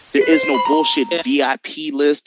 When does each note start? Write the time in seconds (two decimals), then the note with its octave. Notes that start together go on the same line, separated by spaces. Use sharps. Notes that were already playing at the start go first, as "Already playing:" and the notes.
0.21 B4
0.32 C5
0.43 C5
0.54 B5
0.65 A#5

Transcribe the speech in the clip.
There is no bullshit VIP list.